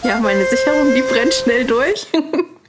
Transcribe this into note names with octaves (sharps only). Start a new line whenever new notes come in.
F5
C5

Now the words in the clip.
Ja, meine Sicherung, die brennt schnell durch.